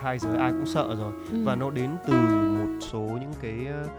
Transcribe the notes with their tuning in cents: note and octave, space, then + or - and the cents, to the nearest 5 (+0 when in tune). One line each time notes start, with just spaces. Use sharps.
E4 -40
E4 -30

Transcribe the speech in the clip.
hai giới ai cũng sợ rồi Ừ. và nó đến từ một số những cái